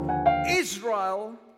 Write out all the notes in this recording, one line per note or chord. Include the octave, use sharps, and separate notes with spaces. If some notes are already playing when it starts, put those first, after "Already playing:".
Already playing: D#2 D3 F3
F#5 G#5
F5 G5